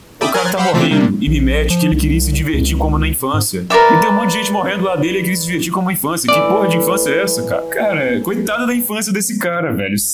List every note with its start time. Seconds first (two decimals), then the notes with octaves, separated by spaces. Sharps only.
0.21 D5 E5 G5 B5 D6 D#6
0.34 A#4 G#5 C6 F#6 G#6 A6
0.57 G4 C5 F5 F#5 B5 E6
0.74 E3 A3 C4 D4 F4 B6
0.91 C3 G3 A#3 D4
1.27 A#1
1.70 F3
1.92 C2
2.53 C#2
3.34 G#2
3.70 A#4 B4 D5 E5
6.28 A2 E3 D5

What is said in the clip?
O cara tá morrendo e me mete que ele queria se divertir como na infância. E tem um monte de gente morrendo lá dele e queria se divertir como na infância. Que porra de infância é essa, cara? Cara, coitada da infância desse cara, velho.